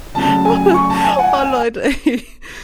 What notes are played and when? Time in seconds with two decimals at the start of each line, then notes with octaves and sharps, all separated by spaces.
0.14 D2 C#3 F#3 A5
0.45 G#5
0.74 C#6
0.90 A5
1.04 G#5
1.19 F#5
1.34 G#5